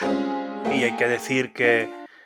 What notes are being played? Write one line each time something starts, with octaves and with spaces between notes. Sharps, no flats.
G3 G#3 C4 C#4 F4 G#4
A3 A#3 F#4 G#4 G5
D4 F4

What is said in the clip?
Y hay que decir que